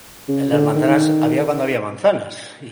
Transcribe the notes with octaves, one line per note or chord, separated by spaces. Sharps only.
C#3
D3
D#3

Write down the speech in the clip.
las manzanas había cuando había manzanas